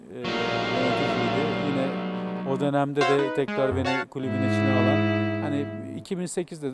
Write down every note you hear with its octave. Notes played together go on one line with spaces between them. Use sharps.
A#1 A#2 F#3 G3 A3 B3 D#4 F5
F#4 C5 C#5 F5 E6
D#4 B4
G#3
F#2
F#4 C#5 F5 F#5 A5
G#2 E4